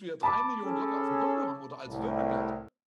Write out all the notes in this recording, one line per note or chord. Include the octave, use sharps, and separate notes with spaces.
A5 B5 D6
C#4 G#4 A4
C2 A2